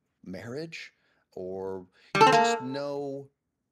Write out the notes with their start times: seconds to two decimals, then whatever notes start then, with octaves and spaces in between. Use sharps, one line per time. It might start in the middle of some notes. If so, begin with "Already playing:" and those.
2.15 G3
2.21 A4
2.26 C4
2.32 A#3